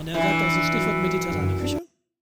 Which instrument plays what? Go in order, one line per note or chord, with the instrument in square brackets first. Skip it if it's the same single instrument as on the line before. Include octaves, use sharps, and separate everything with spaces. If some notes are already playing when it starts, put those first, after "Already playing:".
[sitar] E3 [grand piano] D4
[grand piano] D4
F#3
F#4
F#2
D4